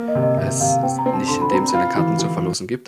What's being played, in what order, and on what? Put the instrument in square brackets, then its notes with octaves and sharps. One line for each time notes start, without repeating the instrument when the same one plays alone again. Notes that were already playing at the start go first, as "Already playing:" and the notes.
Already playing: [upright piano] A#3
[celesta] D#5
[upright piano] C3
[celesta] D#5
[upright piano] C3 [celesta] E5
[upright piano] C3 [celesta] F5
[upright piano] C4 [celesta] G5
[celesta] A#5
[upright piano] C4
[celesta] A5
[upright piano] D3 [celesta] C6
[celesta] B5
[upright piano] C4 [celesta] A#5
[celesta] B5
[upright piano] F4
E3
E3